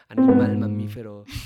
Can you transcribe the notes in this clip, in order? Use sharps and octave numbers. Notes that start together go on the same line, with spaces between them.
C4
G#2 B3